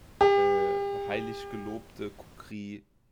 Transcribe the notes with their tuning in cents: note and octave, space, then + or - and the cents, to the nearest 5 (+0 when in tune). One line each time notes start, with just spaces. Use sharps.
G4 +35